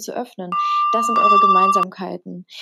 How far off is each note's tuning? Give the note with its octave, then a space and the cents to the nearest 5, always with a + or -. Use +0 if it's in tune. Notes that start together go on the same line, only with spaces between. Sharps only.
D6 +20
D6 -5